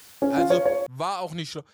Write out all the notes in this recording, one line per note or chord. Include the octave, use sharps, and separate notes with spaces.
C#4
F4
C#5
C#5